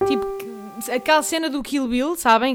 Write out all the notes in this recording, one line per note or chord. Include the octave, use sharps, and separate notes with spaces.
G4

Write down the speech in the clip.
Tipo, aquela cena do Kill Bill, sabem?